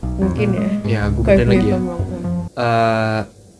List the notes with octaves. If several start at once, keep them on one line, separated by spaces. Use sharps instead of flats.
B1
F2
A#2
G#3
G#2
C#2
A#1
B3
F#2
F3